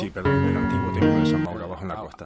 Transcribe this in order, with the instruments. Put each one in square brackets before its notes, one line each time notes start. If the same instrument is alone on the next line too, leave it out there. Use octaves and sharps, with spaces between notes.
[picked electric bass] F#2 [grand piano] C#3
[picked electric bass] A#3
F#2
F#2
[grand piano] D#3 [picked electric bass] A#3